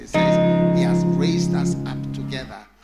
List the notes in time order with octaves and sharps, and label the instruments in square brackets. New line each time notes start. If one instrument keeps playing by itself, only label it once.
[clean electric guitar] C#3 G#3 [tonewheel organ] F3 [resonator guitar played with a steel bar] D#4